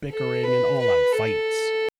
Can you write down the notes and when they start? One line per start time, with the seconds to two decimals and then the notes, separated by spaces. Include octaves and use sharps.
0.09 A4
0.43 B4
0.78 B4
1.12 A4